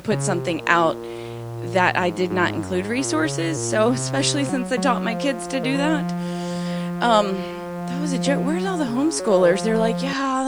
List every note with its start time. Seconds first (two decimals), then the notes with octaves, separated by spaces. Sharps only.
0.11 C#3
0.33 C3
0.53 A#2
2.00 G#2
2.30 G#2
2.62 F#2
2.82 G#2
2.98 C3
3.04 A#2
3.25 C#3
3.56 A#2
3.87 C3
4.49 F#3
4.77 F#3
5.13 F3
5.63 D#3
5.75 F3
8.26 F3
8.46 F#3
8.67 F3
8.88 C#3
9.19 F#3
9.30 F3
9.41 D#3
9.53 F3